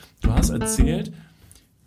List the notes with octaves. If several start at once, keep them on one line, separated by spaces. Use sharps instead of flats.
B3
B3
A#3
A3
A#3